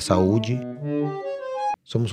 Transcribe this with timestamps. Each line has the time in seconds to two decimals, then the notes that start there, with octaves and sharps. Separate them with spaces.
0.07 D#4
0.25 A3
0.42 B2
0.78 D3
1.01 G4
1.22 C#5
1.39 C5
1.56 G#5